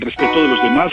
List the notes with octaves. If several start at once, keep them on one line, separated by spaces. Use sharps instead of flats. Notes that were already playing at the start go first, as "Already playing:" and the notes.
D#4 F#4 B4 F#5 B5